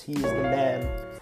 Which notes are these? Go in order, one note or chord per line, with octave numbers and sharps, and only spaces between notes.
A2 F#3 C#5
F5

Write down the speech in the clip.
He is the man